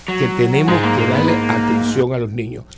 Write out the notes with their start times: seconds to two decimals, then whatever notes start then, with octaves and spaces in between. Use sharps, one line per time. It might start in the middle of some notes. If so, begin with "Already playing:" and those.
0.08 F#3
0.68 G#2 G#3
0.83 A#3
0.98 A#3
1.14 B3
1.28 A#3